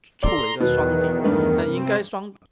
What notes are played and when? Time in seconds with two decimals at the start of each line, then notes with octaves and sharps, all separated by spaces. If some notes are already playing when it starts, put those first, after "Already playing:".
0.23 A4 D5 A#5 C6
0.60 E2 B2 D#3 F#3 B4
1.24 G2 A3 A#4 B4
1.62 C3 C4